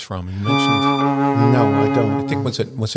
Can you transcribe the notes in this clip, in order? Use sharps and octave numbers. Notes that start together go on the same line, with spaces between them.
C#3 D6
G#4